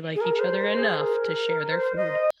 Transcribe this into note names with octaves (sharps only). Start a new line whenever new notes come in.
G#4
A#4
C5
C5
G#4
A#4
C5
D#5